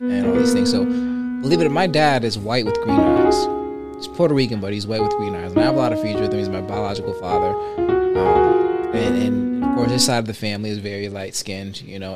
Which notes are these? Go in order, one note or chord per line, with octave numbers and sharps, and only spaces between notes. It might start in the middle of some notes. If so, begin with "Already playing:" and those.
Already playing: B3
A#3
B3
G#4
A#4
C#4
D#4
F4
F#4
G#4
G#4
D#4
F#4
A#4
A#4
A#4
G#4
F4
F#4
A#4
G#4
F#4
F4
A#3
B3
C#4
B3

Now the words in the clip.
and all these things. So, believe it, or not, my dad is white with green eyes. He's Puerto Rican, but he's white with green eyes, and I have a lot of features with him. He's my biological father, um, and and of course his side of the family is very light skinned, you know,